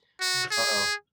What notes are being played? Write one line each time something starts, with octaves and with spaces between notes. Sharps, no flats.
F#4
G#4